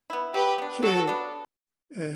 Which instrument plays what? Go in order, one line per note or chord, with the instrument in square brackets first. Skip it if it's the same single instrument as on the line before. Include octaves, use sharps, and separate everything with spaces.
[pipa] B3 E4
[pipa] F#3 [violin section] G4 B4
[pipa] B3 D4
[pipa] F#3 [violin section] F#4 A4
[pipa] B3 D4